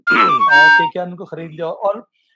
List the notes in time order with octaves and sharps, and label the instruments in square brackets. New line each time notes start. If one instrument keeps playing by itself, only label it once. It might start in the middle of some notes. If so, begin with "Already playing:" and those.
[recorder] F6
E6
D6
C#6
[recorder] A#5 [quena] G6